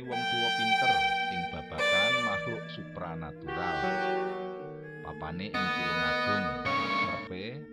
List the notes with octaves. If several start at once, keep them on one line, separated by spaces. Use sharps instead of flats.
G5
D5
F#4 G4
F#3
B3 D#5
G2 C#4 C#5